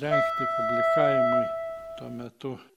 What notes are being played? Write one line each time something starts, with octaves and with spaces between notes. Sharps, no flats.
E5